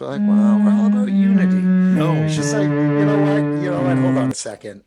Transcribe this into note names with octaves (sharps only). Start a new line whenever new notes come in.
G#3
G3
F#3
F#3
D#3
D3
C3